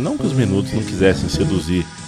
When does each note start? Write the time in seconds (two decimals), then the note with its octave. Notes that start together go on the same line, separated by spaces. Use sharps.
0.19 C3
0.73 G#2
0.98 C#2 A#2
1.33 D2 D#3 E3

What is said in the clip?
Não que os Menudos não quisessem seduzir